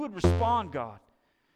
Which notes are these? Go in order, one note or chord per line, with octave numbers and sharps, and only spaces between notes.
F2